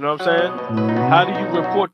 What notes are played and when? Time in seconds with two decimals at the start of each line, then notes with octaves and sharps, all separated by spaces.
0.19 F#3 F#5
0.32 C#5
0.38 B2 D#5
0.58 B2
0.77 F#3 B4
0.89 D#4
0.96 B3 F#4
1.16 B2 F#4
1.35 B1 D#4
1.54 F#3 D#4
1.64 F#4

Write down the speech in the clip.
know what I'm saying? Mm-hmm. How do you report